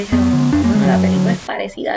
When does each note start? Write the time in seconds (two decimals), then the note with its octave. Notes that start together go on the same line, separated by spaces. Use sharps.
0.12 F2 B3
0.33 D3
0.53 F2 D4
0.64 A#3
0.74 D3 G#3
0.85 F#3
0.95 F#2
1.16 D3